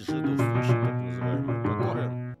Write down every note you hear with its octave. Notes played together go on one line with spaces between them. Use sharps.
D#3
C#3
A#2
B2
A#2
B2
B2
C#3
A#2
G#2
A#2
B2